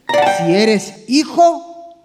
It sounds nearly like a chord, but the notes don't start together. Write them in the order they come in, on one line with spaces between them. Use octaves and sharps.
A#5 D5 F#5 A5 G5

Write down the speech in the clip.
si eres hijo